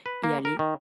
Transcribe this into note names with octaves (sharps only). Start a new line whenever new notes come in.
B4
A#3
A#4
D#3